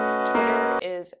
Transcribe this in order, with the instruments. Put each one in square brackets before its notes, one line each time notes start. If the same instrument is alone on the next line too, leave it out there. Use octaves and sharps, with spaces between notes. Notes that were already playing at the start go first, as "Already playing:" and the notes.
Already playing: [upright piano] A3 [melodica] C#4 F#4 B4 D#5
[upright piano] A#3